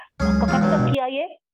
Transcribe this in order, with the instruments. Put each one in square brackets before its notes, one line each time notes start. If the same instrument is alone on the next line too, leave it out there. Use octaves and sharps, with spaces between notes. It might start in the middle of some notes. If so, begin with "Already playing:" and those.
[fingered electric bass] C#2 F#3 G#3 [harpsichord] C#4 G#4
[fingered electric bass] E3 G#3 B3 [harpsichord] F4 F#4
[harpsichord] G2 F#3
[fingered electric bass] B2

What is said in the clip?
کب تک کیا یہ؟